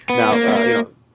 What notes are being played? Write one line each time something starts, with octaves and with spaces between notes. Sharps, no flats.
B3
A#3
B3
A#3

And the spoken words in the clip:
Now, uh, you know,